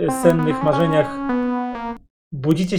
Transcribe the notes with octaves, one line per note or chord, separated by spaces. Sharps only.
C4
B3
B3
C4
C#4
C#4
B3
A#3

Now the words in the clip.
sennych marzeniach budzicie